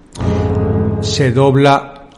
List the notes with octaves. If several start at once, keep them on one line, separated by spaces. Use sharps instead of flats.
A1 F2 G#2 D3 G#3